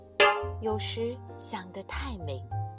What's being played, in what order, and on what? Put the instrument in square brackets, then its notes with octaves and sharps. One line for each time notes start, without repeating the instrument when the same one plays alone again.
[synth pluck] G#4 D5 A5 C6 F6